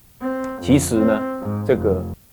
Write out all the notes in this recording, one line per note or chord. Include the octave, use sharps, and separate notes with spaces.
C4
F2
C4
G#2
F1